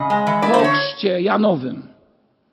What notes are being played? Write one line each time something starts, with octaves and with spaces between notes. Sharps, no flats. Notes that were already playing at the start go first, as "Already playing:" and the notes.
Already playing: C#3 D#5
G#3
E3
E4 D5
C5
D3
C#5